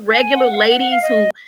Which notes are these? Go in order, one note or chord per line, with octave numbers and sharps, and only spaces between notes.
G#5
F#5
F5
F#5
F#5
F#5
F5
D#5